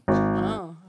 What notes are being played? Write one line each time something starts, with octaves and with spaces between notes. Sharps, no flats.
G#1